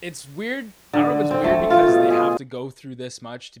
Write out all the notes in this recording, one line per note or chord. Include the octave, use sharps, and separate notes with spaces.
D3
C4
A3
F4
B2
G#4